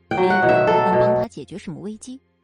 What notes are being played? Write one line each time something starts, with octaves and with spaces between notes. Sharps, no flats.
G5
F#3
F#5
B2
E5
F#3 A4
B2